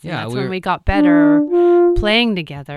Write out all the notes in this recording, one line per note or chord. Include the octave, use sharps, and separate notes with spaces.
D4
F4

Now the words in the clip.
And Yeah, that's we when were- we got better playing together.